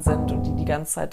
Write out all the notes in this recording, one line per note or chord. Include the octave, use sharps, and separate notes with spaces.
D#2 G#2 G3 B3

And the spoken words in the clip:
sind und die die ganze Zeit